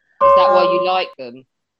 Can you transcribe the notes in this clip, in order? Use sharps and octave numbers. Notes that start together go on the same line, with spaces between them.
C#5 C6 D6